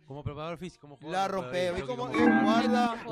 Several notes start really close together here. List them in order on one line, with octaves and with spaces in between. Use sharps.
D#4 A#3 C#4 A3